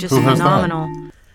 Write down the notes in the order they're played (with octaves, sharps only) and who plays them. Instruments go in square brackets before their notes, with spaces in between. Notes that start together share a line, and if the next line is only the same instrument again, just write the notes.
[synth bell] D#3 C#4 D4 F4 A5 A#6